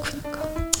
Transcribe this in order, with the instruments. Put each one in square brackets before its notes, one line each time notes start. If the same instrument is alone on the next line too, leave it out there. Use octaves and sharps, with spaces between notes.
[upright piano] D4
D#4
E4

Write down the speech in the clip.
그러니까